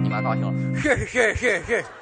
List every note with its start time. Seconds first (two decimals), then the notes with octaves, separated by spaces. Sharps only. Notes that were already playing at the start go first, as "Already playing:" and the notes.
Already playing: C3 F#3 C4 D#4
0.11 C5